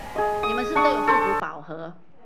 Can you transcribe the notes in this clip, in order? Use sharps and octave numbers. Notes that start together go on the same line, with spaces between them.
G#4 D#5
D#6
D4 C#6 D#6
A4 C5